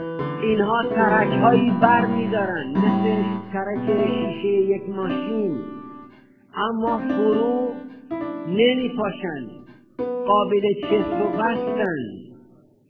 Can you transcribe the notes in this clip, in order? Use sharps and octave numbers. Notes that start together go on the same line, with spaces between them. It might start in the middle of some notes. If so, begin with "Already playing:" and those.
Already playing: E3
D3
B3
A3
G3
F3
D3
C3
B2
G2
G2
A2
G2
G2
A2
B2
A3
A3
B3
E4
C4
D4
D4
C4
D4
D4
E4
D4
B3
D4
E4
D4
F4
E4
D4
B3
B3
A3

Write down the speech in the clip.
اینها ترک هایی بر میدارن مثل ترک شیشه یک ماشین. اما فرو نمی پاشن قابل چست و بستن.